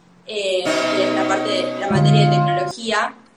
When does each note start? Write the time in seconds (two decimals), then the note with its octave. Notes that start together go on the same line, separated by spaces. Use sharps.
0.65 B2 C#4 D#4
1.90 D3 G#3 F4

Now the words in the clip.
eh, y es la parte, la materia de tecnología,